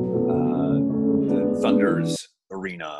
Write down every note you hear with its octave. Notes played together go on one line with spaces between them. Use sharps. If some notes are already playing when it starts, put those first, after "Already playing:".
Already playing: B2 F#3 B3 F#4 A4
F#3 B3 F#4 A4
D3
A3 C#4
D3
A3 C#4
G#3
B3 D4
G#3
B3 D4
E3